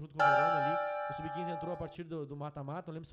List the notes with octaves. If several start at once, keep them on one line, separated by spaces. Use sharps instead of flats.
D5 G5 G#5 E6 F6